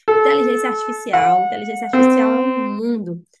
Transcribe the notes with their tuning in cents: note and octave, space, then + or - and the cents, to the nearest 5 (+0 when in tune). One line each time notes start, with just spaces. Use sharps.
A4 -30
F#5 -35
C4 -25